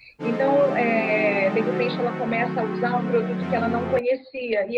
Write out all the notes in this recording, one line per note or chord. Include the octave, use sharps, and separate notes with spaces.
D3 F3 G#3 C4 D#4 A4
G4
F#4
D#3 F#3 A3 C4
F2 C#3 F3 A3 C4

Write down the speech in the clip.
Então, é, de repente, ela começa a usar um produto que ela não conhecia, e